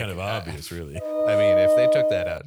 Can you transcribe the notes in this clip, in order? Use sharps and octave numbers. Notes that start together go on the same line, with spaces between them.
D#4 B4 D#5